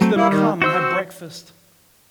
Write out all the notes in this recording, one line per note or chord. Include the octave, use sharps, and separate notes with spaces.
F#3 A3 C4
G3 A#3 E4
D#3
C4 F#4 C5 E6